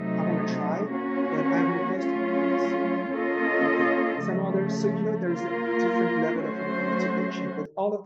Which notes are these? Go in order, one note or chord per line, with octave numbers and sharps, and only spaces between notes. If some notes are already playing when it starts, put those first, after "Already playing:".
Already playing: C3 F#3 A3 D#4
A#3 C#4 F#4
F#3 A3 C#4 F4
A#3 C#4 F4 A4 D#5
C#3 F3 A3
A#3 F4 A#4
F#3 A3 C#4 F#4 C5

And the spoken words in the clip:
I want to try, but I have no customer for this. Okay. Some others, so you know, there is a different level of motivation, but all of